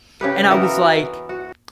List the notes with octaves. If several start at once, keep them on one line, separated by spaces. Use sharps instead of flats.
C#3 G4 B4
E3 B3 F#4 A#4
F#4